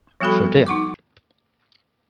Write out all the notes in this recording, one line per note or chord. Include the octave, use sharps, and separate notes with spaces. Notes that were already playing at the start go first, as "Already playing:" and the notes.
F3 G3 B3 F#4 A4 B5
D#4 F#5 C#6 D6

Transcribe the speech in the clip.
是这样，